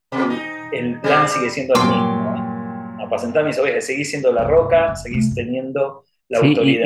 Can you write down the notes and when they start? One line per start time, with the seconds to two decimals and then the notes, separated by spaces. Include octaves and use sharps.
0.12 B2
0.30 D#4
1.04 G3 G#3 C4
1.75 G2 A#2 F#3 A#3 G5 C6 D6
4.38 G1 C#2
4.57 C2 G#2
4.73 G#2 C#4
4.88 F#1 D3
5.11 C3 A3
5.31 G2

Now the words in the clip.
el, el plan sigue siendo el mismo. ¿eh? Apacentar mis ovejas, seguís siendo la roca, seguís teniendo la autoridad.